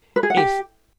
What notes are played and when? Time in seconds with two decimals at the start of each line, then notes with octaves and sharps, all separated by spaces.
0.16 B4
0.23 G#4
0.30 F#5
0.37 G4